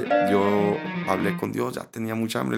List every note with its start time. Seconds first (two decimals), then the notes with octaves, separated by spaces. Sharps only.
0.06 B3
0.10 D4 B4 D5 F5
0.27 B3
0.41 G#3
0.57 F3
0.73 D#3
0.85 F#3
0.95 F3
1.04 D#3
1.19 F3